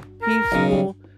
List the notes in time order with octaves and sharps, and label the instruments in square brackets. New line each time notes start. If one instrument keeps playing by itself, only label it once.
[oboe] A#4
[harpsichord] B1 C#3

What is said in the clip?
peaceful,